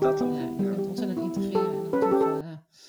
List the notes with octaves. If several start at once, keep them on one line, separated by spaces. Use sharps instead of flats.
G4
B3
E4
G3
G4
B3
E4
G3
G4 A4
G4
C#4 B4
A4
C#4 G4
A4